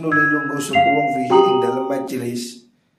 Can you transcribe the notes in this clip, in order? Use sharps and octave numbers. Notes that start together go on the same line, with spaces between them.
E6 G#6
F5 C7 F7
F#4 G4 G5 A#5 D#6 F#7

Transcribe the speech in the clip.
nuli lungguh sepuwung fihi ing dalam majlis